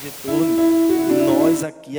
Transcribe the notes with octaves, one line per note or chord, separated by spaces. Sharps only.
E4
E4
F#4
E4
D4
E4
D4
E4